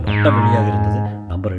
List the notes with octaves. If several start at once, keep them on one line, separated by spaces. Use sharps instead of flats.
G#2